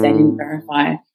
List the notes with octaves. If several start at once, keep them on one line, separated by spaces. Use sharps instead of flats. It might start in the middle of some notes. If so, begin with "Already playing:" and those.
Already playing: A2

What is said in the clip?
They didn't verify